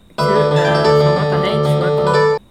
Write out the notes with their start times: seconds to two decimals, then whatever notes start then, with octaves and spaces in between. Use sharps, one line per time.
0.18 D2 B4 E5
0.36 D3
0.51 D3
0.56 A5
0.65 D2 G5
0.75 E5
0.84 D2 A4 D5
1.00 D3
1.16 D3
1.32 D2
1.50 D2
1.65 D3
1.81 D3
1.98 D2
2.07 B4
2.14 A4 D5